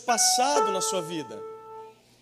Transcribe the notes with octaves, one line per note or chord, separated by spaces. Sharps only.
F#5
A4